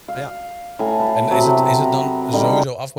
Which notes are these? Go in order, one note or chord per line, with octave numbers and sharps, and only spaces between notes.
F5
A2 G#5 A#5
B4 A5
C3 F#3 B3 B5
A#4
D3 G3 A#3 D#4